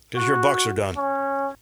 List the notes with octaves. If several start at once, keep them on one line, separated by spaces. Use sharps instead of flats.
F#4
C#4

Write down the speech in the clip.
Because your Bucs are done.